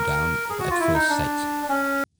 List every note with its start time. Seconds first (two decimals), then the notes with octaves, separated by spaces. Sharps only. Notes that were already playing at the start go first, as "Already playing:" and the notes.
Already playing: A#4
0.50 G#4
0.60 F#4
0.70 F4
0.80 E4
0.94 D#4
1.09 D4
1.69 C#4